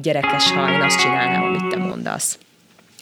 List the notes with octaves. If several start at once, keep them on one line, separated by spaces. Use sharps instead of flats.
C#4 G#4
F#3
C#4 A#4
G#4
C#4
F#4
F#3
F#3
F#3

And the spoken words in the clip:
gyerekes, ha én azt csinálnám, amit te mondasz.